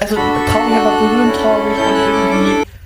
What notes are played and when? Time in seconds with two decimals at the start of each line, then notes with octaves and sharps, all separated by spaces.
0.15 D4 F#4 A4 B5
0.34 C#6
0.45 E6
0.51 F#6
0.70 D4 F#4 A4
1.23 C#4 E4 A4
1.77 C#4 E4 A4 G6
1.94 F#6
2.13 D6
2.30 D4 A4 D6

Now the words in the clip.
Also traurig, aber berührend traurig und irgendwie